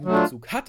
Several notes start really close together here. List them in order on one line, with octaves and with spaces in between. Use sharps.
F#3 A3 D4 F4